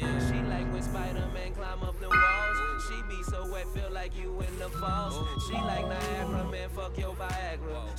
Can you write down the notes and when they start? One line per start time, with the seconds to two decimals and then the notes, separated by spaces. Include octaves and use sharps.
0.02 F#1 B2 F4 G4 G#6
2.11 D#6 F#6 C7 D#7
4.74 D3 F3 E6
5.06 G2 D4 C#6
5.53 E1 F3 G#3 E5 F5 G5
5.73 D3 G3 A3 G#4 C#5 D#5
5.95 D1 D3 C#4 G#4
6.18 E3 F3 C#4 B4 F#5 G5 B5